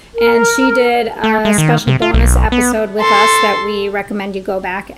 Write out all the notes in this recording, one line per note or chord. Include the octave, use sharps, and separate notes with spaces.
A#4
A3
G#3
D#3
C3
F4
B1
B3
A4 C6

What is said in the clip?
And she did a special bonus episode with us that we recommend you go back